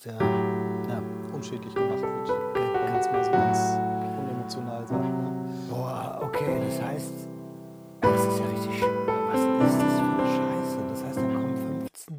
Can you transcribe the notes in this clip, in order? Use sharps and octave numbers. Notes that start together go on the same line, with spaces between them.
A2 F#3 G4
C3 G3 G4
A4
B4
G4
F#4
F#4
G4
A2 F#3 F#4
C3 F#3
A4
B4
C3 E3 G3 C5
A2 G3 B4
B4
A4
C4
C3 E3 G3 D4
D4
D4
C4
A2 F#3 C4